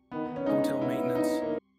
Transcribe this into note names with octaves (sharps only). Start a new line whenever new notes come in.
D#3 B3
C#4
G#3 D#4
B3 E4
D#4
A#3